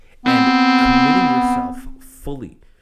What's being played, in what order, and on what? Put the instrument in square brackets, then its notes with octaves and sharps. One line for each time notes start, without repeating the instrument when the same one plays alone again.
[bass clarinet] B3 [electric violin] C4